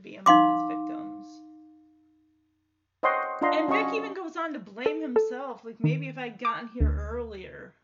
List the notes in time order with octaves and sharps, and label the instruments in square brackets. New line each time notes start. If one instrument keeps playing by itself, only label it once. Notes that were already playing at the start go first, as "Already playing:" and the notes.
[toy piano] D#4 F5 C6 D6
[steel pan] C5 C#5 D#5 F#5 G5 C6
D4 F4 D#5 F#5 A#5 C6
C#4 F#4 D#5 C#6
[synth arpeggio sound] A4
A4
D#3
D6
D2